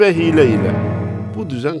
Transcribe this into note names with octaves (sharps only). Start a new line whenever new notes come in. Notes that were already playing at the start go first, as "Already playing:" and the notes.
G2 A#2 D#3 F3 G#3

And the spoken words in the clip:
ve hile ile bu düzen